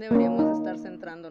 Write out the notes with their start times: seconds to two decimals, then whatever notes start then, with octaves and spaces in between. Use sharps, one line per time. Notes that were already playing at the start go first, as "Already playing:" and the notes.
0.11 A#3 C#4
0.39 D#4